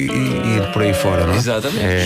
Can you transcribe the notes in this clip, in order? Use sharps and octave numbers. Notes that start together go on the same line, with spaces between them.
A3
G#3
F#3 B4
F3 D5
D5
D3 C#5
D5
B4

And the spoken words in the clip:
e- e ir por aí fora, não é? Exatamente.